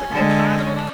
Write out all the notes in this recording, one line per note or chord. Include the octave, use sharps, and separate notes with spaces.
D3 G#3